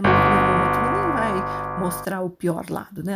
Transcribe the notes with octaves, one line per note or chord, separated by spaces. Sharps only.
G1 F#4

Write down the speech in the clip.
No primeiro momento, ninguém vai mostrar o pior lado, né?